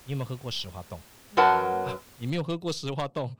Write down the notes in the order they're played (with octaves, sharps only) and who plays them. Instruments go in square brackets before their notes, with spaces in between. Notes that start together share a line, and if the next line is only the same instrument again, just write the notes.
[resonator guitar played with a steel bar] F#2 F#3 A#4 B4 F#5 A5